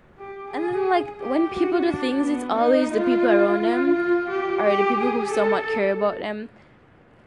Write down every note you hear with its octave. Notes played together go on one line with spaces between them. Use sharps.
G4
G#4
G4
F#4
D4
B3
D#4
F4
F4
F4
G4
G4
G#4
A4